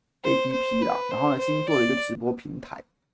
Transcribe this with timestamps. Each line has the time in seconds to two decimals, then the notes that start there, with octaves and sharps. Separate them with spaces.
0.23 C5
0.52 C5
0.81 B4
1.11 C5
1.39 C5
1.69 D5